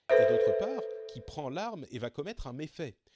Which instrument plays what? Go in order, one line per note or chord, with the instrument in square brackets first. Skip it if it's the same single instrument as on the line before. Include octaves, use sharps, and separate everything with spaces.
[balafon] A4 B4 C5 E5